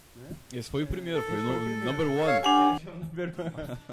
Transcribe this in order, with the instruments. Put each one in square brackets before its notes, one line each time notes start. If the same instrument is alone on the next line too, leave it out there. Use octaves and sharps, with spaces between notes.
[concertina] A4
C#5 F5
[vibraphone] D4 F#5 G#5 [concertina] G4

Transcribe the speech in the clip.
Né? Esse foi o primeiro, foi, no, foi o primeiro. number one. É, esse foi o number one.